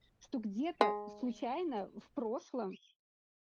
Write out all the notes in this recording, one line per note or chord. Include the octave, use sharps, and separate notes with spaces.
G#3